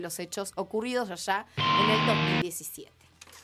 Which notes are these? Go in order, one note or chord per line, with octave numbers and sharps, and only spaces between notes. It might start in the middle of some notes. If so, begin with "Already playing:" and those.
D#2 C6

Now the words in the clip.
los hechos ocurridos allá en el 2017.